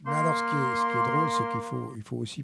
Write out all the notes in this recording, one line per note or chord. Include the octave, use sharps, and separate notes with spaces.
A#3 C6